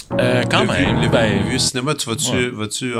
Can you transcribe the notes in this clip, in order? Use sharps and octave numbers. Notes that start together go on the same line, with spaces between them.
A#2 F#3 C#4 E4
E2 B2 A#3 E4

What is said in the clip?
Euh, quand le même, Vieux, le, ben, le vieux cinéma, tu vas-tu, ouais.